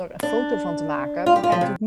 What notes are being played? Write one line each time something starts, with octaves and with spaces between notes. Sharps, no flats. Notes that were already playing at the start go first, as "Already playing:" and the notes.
D4
F4
G4
F4
F3
C3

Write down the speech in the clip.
er een foto van te maken. Want dan ga je natuurlijk